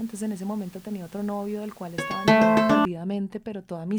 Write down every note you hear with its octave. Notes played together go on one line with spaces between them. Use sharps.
C#5
C#6
A3
C5
A4
D4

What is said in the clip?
Entonces en ese momento tenía otro novio del cual estaba enamorada perdidamente, pero toda mi